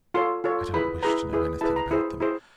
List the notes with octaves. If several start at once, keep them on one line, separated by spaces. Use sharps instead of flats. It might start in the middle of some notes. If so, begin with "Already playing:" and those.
F4 A4 C#5 C6
F4 A4 C#5
E4 G#4 B4 B5
E4 G#4 B4 A#5
E4 G#4 B4
E4 G#4 B4 A5
A#5
E4 G#4 C5
E4 G#4 C5